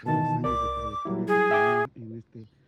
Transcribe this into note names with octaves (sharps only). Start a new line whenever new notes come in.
B2 D#3 E3 A5
C2 A#4 D5 D6
F#3 G3 E4
G#4
E5 G5 D6